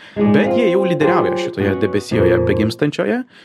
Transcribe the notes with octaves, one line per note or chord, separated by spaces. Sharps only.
G#3 D#4 G#4 D5
C4 F4
F#3 F4 G4 G#4 C5
B2 C#4 F#4
F2 A#2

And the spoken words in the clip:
bet jie jau lyderiauja šitoje debesijoje begimstančioje